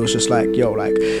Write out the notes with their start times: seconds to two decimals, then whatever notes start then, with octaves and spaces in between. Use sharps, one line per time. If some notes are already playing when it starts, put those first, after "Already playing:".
0.02 G3 C4 E4 A4
0.86 A4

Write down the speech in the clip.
was just like yo, like